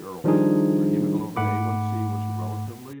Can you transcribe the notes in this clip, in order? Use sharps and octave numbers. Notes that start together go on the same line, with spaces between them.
D#3 F3 G3 D4 D#4 G#4
G#2 A3 F#5 B5 D6